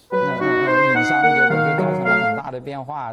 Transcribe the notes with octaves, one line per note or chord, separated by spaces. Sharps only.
F#3 B4
D#4 F#4
D#4 C5
D#4 F#5
A#3 F#5
D#3 F5
F#3
A3 F5